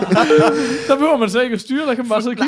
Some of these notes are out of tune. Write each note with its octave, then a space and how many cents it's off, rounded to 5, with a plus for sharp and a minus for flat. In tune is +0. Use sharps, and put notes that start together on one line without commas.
A#4 -30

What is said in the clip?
Der behøver man så ikke at styre, der kan man bare sidde og kigge.